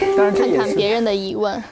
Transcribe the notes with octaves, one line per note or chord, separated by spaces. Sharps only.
G4